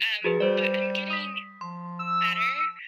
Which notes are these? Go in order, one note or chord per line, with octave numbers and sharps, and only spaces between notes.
F3 F#4 G#4 B4
G3 C5 D5
D#6 B6
F3 C6
E6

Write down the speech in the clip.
Um, but I'm getting better